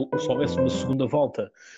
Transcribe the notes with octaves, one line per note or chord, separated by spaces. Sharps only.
D#3 B4
B4
F2
C5
G3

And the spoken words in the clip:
se houvesse uma segunda volta